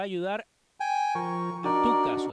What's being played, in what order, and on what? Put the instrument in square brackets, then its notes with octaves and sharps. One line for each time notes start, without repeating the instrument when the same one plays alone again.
[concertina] G5 G#5
[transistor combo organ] F3 A#4 [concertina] C#6
[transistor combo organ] D4 D#4 F#4 [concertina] A#4 D5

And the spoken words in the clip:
a ayudar a tu caso,